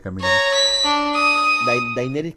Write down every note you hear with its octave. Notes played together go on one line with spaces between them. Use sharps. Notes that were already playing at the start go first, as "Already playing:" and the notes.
C#5 A#5
B6
D4
D#6